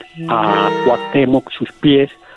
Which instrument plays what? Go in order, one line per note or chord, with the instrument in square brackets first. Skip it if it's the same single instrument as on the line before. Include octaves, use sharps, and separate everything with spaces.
[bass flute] E3
[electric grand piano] G3 A4 [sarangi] A#4